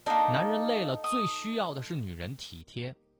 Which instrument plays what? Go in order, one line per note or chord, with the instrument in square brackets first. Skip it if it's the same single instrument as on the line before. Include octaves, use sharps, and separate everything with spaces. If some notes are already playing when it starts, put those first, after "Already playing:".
[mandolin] A#3 D4 [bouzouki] D#4 A4 D#5
[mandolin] D#6